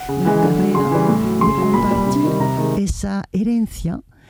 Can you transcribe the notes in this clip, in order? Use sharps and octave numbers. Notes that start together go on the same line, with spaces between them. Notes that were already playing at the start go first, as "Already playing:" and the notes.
Already playing: F#5
C#3
E3 G#3
D3
F#3
C#3 C6
E3 G3
A2
F#3
C#3 C6
F#3
A#2 B5
G3
C3
D#3 G3
C3 A#5
D#3 G#3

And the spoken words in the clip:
una carrera, de compartir esa herencia